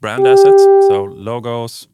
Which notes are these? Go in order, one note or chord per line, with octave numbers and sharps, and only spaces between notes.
G4